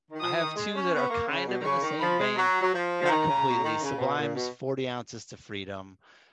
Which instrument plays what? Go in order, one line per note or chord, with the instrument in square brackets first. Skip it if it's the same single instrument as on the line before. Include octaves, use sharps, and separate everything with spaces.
[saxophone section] D#3
[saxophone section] F3 [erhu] D#6
[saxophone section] D#3
G#3
C#4
[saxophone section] B3 [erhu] C#6
[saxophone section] A#3
C#3
B2
D#3
[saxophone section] C#3 [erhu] C#6
[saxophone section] D#3
[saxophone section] F3 [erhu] B5
[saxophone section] G#3
[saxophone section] F#3 [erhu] A#5
[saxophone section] F#3
F3
F3
[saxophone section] D#3 [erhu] A#5
[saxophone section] C#3
B2
C#3
D#3
C#3
B2
A#2
B2